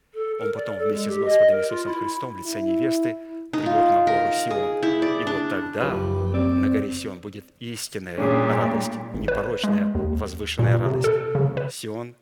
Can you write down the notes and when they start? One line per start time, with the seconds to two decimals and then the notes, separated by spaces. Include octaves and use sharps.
0.14 A4
0.38 A#4
0.55 D5
0.78 A4
0.93 G#3
1.07 G4
1.24 D#5
1.50 A#4
1.69 F4
1.85 E4
2.46 E4
3.53 D#4
3.66 F4
4.07 A#4
4.51 G#4
4.83 E4
5.02 D5
5.27 D4
5.82 F#1 F3 G4 B4
6.34 C4 D5
8.18 A#2 G3 C#4 D4 G#4
9.14 G#1
9.28 B4
9.64 G#3
9.95 D#2
10.59 A#2
10.86 C3
11.04 A4
11.35 C#3
11.57 B4